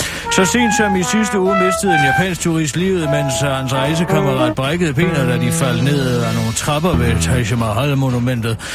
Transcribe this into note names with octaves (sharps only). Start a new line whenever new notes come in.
A#4
G#5
B3
E5
G5
E4 G#5 C6
F#3 A3 D4
G3
D#4
E3
E2